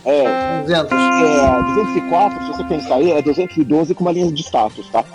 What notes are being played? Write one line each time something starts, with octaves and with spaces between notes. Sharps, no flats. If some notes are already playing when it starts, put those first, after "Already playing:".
C4
C4 F4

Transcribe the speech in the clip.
é, 200. é 204, se você pensar aí, é 212 com uma linha de status, tá?